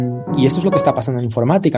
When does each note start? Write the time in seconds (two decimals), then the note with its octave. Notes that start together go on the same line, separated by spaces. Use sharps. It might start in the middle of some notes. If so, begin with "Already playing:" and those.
Already playing: C#3 B4
0.27 E2 D3 F#3
0.72 C#5 C#6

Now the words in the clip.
y, esto es lo que está pasando en informática.